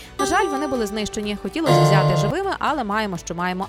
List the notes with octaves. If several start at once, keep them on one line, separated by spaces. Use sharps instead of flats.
G4
D3 D#3 F4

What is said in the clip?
На жаль, вони були знищені. Хотілося взяти живими, але маємо, що маємо.